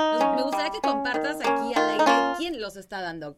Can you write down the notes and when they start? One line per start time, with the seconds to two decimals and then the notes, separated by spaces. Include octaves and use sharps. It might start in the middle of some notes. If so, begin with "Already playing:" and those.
Already playing: D#4
0.21 C#4
0.52 G3
0.84 C#4
1.14 D#3
1.44 A#3 C#4
1.76 D#3 F4
1.99 D#4
2.06 A#3 C#4 F4